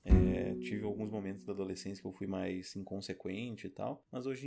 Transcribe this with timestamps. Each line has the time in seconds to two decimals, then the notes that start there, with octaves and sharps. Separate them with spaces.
0.10 F#3 B3